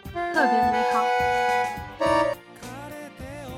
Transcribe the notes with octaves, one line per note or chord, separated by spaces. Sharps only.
F4
B3 A5
B4 F#5 G#5
D#4 E4 C#5 D5 A#5